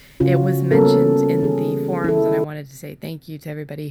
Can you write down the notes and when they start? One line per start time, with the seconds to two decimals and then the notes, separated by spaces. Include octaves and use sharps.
0.20 C#3 C#4 F4 F#4
0.71 G3 A#3 B3 C#4 A4 A#4
1.42 E3 G#4
2.04 E4 A4